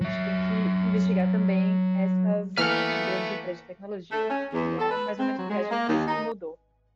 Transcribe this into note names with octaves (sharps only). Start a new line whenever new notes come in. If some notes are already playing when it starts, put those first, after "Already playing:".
F#3 E5
E3 A3 A#3 B4 F#5 F6
A3
C#4
E2
A4
B4
C4
F#3
G#3
A#3
D#2
D#4